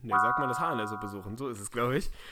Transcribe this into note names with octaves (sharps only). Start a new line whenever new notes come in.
F#5 B5 C#6 D#6 F6 F#6